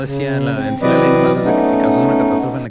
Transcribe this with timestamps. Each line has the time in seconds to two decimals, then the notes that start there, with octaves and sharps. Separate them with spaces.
0.05 C#3
0.55 C4
0.82 E3 F#3 C4 B4 D5 D#5
1.44 A3 B3 C#4 D#4